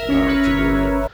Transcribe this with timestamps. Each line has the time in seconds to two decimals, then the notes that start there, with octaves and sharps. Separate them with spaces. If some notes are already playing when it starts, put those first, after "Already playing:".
Already playing: G1 A#4 E5
0.09 C#4 C#5
0.27 B4
0.45 G1 C#5